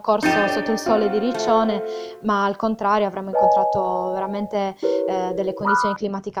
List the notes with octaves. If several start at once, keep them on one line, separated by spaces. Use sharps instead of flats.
F2 D#4 G4 A6 D#7
D4 C#5 G5
C4 F4 F#4
A3
B4 C#5 D#5 G#5 A5
E4 G4 A#4 B4 C#5
A#5 B5 D6 D#6 F6 F#6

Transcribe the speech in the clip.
corso sotto il sole di Riccione, ma al contrario avremmo incontrato veramente eh, delle condizioni climatiche